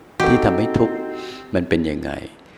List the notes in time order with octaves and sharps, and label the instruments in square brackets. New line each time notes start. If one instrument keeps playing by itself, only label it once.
[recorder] C4 [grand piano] D#4 A4 [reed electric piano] F#4 [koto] G4